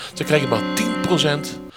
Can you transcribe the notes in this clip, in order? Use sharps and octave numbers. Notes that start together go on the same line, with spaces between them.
F#3 C4 D4